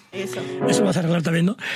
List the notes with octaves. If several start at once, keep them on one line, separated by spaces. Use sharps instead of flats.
B2
C#3
F#3
C#3 E3 G#3 B3